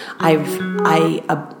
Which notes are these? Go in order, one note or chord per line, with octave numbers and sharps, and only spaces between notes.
F#3 F#4
F#4
F#3
G#4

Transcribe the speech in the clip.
I've I uh,